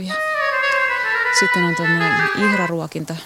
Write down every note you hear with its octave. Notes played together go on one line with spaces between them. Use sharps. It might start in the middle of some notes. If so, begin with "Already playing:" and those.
D#5
D5
C#5
C5
C#5
C5
B4
A4
A#4
B4
B4
B4
A4
G#4
G#4
G4
C5
B4